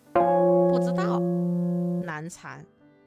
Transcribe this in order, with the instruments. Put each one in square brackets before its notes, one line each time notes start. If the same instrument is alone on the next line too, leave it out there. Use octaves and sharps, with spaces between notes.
[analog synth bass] F3 [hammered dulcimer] C#5 G#5